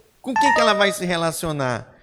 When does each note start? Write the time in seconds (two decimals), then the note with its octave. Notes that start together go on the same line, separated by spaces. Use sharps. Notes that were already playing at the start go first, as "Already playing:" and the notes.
0.36 A5
0.46 A#5
0.56 D#5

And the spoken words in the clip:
Com quem que ela vai se relacionar?